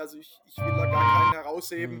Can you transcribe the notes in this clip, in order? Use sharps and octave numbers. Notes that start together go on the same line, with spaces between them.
G2 B2 D5
G#2 A#4 C6